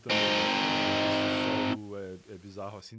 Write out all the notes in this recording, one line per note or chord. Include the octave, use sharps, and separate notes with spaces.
C4 D#4